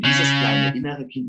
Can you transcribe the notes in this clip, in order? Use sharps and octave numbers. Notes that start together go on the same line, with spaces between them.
C#3